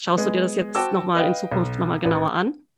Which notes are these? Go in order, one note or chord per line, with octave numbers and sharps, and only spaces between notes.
G#3 B3
F#4 C5 G5 A5 D6 E6
B4 D#5 F5 G5
B1
A1 B4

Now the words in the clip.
Schaust du dir das jetzt nochmal in Zukunft nochmal genauer an?